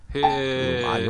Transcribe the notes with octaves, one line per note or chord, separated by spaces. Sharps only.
G5 A5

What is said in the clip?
へうんあ、え。